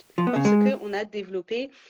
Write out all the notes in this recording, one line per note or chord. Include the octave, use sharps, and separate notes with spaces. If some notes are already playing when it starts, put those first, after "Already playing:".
F3
B3
C#3
G#3